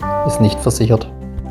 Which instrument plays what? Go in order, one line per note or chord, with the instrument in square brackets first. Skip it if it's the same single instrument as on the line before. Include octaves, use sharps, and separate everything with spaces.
[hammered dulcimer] D4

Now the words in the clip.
ist nicht versichert.